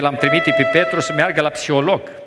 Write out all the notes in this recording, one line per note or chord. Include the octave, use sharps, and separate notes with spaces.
E5